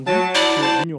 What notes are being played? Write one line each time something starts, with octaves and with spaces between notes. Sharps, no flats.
F#3 A5
E4 D5
F#4 C5 A5